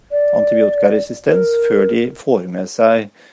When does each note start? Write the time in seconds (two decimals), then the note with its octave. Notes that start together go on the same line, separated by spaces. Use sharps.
0.11 D5
1.28 A#4